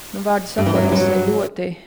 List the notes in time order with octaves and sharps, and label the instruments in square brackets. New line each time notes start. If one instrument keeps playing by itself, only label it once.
[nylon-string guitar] G2
E3
F#3
G2
F#3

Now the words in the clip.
Nu, vārdu sakot, tas ir ļoti